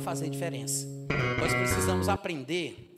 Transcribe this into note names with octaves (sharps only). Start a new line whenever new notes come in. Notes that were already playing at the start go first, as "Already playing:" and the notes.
Already playing: C#3
C#3
B2
A2
B2
F#2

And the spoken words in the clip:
fazer diferença. Nós precisamos aprender,